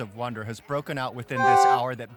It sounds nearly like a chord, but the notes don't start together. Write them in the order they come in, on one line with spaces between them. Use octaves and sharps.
C5 G5 G4 F#5